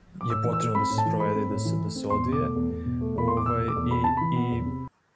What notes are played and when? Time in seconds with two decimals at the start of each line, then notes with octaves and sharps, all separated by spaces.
0.21 D6
0.30 A2 E6
0.45 E3
0.53 E6
0.60 A3
0.75 C4 B5
0.90 A2
0.98 A5
1.06 E3
1.20 A3 B5
1.35 C4
1.50 A2
1.65 E3
1.81 A3
1.96 C4
2.10 E2 C6
2.26 B2
2.32 D6
2.40 A3
2.56 E2
2.70 E2
2.86 B2
3.01 A3
3.16 E2 B5
3.28 E2 C6
3.37 D6
3.46 B2 E6
3.61 A3
3.68 D6
3.76 E2
3.91 E2 B5
4.04 C3 A5
4.17 E3 B5
4.36 B3
4.52 E2
4.66 C3